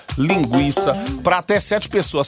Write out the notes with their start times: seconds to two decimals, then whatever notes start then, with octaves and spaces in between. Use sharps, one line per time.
0.30 G3
0.53 F3
0.77 G3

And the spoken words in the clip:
linguiça, pra até sete pessoas.